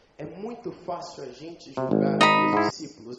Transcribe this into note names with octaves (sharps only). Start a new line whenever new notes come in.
C3
G#1
D#4 B5
G#2 E4